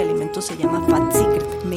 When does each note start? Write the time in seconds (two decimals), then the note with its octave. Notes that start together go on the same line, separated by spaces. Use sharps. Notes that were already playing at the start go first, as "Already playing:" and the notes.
Already playing: G#4
0.63 E4
0.88 E4
1.14 G#4